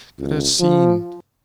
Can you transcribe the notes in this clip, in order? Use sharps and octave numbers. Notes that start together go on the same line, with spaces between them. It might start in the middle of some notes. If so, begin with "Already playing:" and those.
C#2
F3